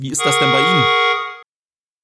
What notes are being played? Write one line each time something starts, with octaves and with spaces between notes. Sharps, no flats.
G#4 A#4 F#5 C#6 D#6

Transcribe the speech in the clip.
Wie ist das denn bei Ihnen?